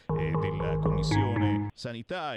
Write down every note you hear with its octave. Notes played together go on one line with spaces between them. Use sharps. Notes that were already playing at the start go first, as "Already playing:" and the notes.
G#1
G#1
G#1
G#1
G#2
G#2